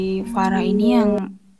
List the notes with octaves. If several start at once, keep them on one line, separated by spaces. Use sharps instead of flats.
A#3
G#4
D#5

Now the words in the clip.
Farah ini yang